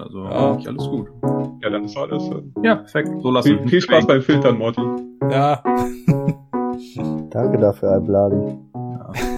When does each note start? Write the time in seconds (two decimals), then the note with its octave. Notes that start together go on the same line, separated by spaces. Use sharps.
0.34 C#3 B3 D#4
0.78 C#2
1.23 C#3 B3 D#4
1.68 G#2
2.11 D#3 F#3
2.56 G#2
3.00 D#3 F#3
3.44 C#3
3.88 B3 F#4
4.32 C#3
4.77 B3 F#4
5.21 C#3
5.65 B3 F#4
6.09 C#3
6.53 B3 F#4
6.98 D#2
7.42 C#3 G#3 D#4
7.86 D#2
8.30 C#3 G#3 D#4
8.74 B2
9.19 B3 F#4